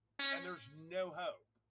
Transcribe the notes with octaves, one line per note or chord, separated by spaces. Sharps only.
C#4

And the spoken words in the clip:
And there's no hope